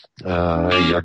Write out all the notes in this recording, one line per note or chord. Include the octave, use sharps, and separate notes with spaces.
D4
A#3 C#4 D6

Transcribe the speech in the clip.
eh, jak,